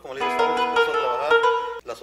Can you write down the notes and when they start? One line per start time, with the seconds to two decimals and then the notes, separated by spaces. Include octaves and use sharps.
0.20 B3 E4 G#4 B4
0.39 A#4
0.57 B4
0.76 A#4
0.94 A4
1.31 A#4
1.43 B4